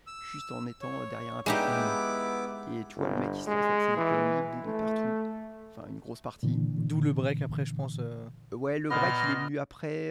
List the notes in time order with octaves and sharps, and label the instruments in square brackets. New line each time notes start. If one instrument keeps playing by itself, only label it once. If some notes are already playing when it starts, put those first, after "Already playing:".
[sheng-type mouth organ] E6
C#5
[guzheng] G#3 D#4 G4 [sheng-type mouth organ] B3 E4 D6
[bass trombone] G1
G#3
E3
A3
[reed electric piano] A#2 D3 E3
[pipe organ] A#2 D#5 F6 [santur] B3 D6